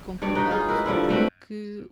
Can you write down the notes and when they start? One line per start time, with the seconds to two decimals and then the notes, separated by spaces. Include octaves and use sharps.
0.22 G2 C#5 D5
0.35 D#4 F#4 B4 C#5
0.51 D#4 F4 G#4
0.68 E4 F#4 A#4 B4
0.86 D3 F3 G3 E4
1.09 A3 C4 F#4 B4